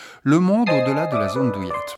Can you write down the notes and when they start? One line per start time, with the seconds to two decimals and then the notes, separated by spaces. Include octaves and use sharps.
0.66 C5 D#5 G#5 A5 D#6 C7
1.12 D5 E5 D6 D#6
1.36 B4
1.70 D5 C6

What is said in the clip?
le monde au-delà de la zone douillette.